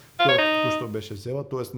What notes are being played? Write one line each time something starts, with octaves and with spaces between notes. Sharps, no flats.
F4
C#5
D#4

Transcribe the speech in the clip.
втората току-що беше взела, т.е.